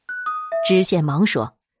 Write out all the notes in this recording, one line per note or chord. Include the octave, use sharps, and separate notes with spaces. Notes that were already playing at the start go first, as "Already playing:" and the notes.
F#6
D#6
E5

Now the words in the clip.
知县忙说